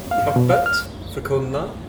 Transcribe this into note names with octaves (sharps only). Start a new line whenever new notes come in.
F5
B2
F5
F6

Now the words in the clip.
öppet, förkunna,